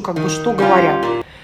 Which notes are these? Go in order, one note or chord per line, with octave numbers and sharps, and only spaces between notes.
D#3
G3 C#4 F4
A#2